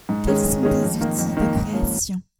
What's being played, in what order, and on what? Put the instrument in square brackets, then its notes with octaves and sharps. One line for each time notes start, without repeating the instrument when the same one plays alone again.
[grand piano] G#2
D#3 G#3 C#4 G#4
G#2
D#3 G#3 C#4 G#4
F2
D#3 A#3
F2
D#3 A#3
G#2
F3 A#3 C#4